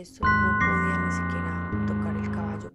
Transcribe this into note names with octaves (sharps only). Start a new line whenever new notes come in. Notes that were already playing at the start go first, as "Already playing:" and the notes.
D#2 G#2 C6 F#6 B6
F2 F3 A#3 D6 A#6 C7
D#2 G#2